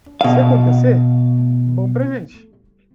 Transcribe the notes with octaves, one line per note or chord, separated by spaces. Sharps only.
B2 F5